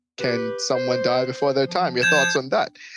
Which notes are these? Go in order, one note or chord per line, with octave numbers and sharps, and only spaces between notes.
G4 B4
C5
F3
F3 G6 G#6 E7